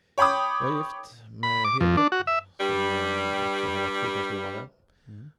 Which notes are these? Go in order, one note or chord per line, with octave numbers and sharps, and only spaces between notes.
C#5 G5 B5 D6 D#6
B5
D6
F2
D4
F#4
E5
G2 G3